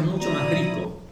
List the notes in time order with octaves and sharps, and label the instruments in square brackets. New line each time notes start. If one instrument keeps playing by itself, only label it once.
[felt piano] D#3 F#3 B3 [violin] E4 D#6 [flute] D5 [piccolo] A#5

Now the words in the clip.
mucho más rico.